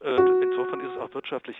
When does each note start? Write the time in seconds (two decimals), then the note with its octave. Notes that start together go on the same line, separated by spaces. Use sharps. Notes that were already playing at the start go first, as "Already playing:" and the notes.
0.18 F#4